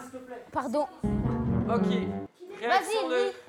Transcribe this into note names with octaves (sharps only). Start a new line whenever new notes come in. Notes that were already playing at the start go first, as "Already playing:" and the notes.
F#1 B1 G#3
D2 B2 A#3
D1 F#2 A#2 C#3
G#3 B3
F#3 G#3
G2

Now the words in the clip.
s'il te plaît. Pardon. Ok. Réaction Vas-y,